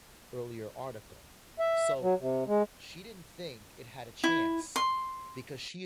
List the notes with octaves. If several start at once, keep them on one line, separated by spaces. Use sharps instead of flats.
E5
F#3
C3
G#3
E4
C6